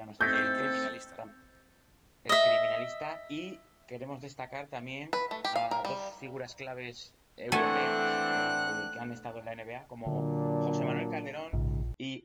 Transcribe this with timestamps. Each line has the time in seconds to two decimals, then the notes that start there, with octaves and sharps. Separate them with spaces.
0.21 A3 C4 D#4 E4 A4 G6
2.29 D#5 E5
5.13 B4
5.31 A3
5.45 G4
5.56 F5
5.71 A#4
5.85 G3
7.52 E3 A3 C4 D4 F#5 G#5 F#6
10.06 A#2 D3 F#3 D4
11.53 A#1 G#2 C#3